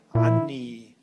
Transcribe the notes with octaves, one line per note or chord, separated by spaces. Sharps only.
A#2 E4